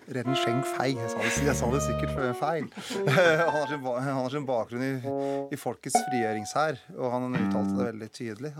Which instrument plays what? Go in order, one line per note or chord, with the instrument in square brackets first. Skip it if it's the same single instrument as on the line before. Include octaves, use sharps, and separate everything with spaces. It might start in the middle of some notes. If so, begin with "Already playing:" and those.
[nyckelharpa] F4 E5
A#3 C#5
[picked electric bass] D2
[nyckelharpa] D#5
F#4
[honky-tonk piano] G3
G6
A5
[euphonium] C#3
[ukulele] F#5
[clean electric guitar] E2 G2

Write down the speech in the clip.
Ren Sheng Fei. Jeg sa, det, jeg sa det, sikkert feil. han, har sin, han, har sin, bakgrunn i, i folkets frigjøringshær, og han uttalte det veldig tydelig.